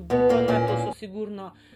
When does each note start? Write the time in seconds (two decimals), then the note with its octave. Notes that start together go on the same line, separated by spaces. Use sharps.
0.10 B2 B3
0.29 A#2 A#3
0.48 A#2 C#4
0.68 A#2